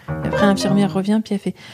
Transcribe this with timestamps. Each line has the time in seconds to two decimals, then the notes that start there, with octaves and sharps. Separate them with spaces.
0.08 D#2
0.23 D#2
0.33 C5
0.38 F2 D5
0.53 F2
0.60 D#5
0.67 D#3